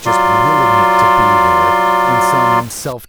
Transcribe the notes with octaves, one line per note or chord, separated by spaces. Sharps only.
F#3 F4 D5 C6